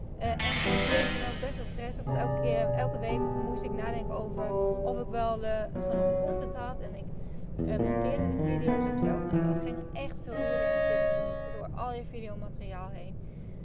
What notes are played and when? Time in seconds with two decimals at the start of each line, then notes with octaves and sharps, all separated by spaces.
0.24 D#2
0.40 A3
0.52 G2 C3
0.64 E3 G3 B3
0.88 D#3 C4 D#4
2.07 C3 G#4 D5 A#5
2.63 B2 G#4
3.09 B2 G#3 B3 G4 A5
4.37 G3
5.75 F#3
5.93 F#3
6.10 F#3
6.28 F#4
7.59 E2
7.79 A#2
8.18 F2
8.39 D#3
8.68 B3
9.02 F3
9.33 E3
10.32 C#4 D#5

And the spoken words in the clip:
Uh, en het leverde me ook best wel stress op. Want elke, keer, elke week moest ik nadenken over of ik wel uh, genoeg content had. En ik uh, monteerde de video's ook zelf. Nou, daar ging echt veel uren in zitten. Want je moet door al je videomateriaal heen.